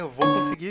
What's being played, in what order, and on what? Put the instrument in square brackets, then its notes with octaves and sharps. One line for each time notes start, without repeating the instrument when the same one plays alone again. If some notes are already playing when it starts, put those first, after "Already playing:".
[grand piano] D3 [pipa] C#5